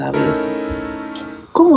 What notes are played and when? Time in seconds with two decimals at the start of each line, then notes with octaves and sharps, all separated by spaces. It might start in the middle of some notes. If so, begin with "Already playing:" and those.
0.14 A3 C#4 D#4 E4 A4 A#4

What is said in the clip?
a veces? ¿Cómo